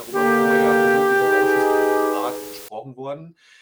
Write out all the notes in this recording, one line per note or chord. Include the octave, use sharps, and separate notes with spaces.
D3 A#3 G4
D#4 G#4 B4